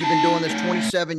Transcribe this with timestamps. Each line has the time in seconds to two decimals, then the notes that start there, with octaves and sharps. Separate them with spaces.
0.01 D#4 A5
0.47 A3 G4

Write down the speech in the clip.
you've been doing this 27